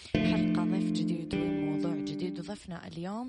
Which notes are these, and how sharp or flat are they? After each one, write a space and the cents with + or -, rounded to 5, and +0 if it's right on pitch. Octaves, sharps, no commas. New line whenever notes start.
F3 -15 A3 +0 D4 +45
G3 +0 D4 +0